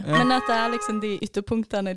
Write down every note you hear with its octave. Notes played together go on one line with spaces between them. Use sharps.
G#4 C5 C#6 D#6 A#6 G7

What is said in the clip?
Ja. Men at det er liksom de ytterpunktene